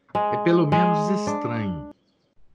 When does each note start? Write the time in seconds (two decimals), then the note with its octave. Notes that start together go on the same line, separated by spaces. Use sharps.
0.15 G#3
0.72 G#3
1.27 D4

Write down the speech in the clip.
é pelo menos estranho.